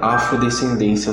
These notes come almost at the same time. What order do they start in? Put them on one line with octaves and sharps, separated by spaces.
E6 G6 D6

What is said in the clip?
a afrodescendência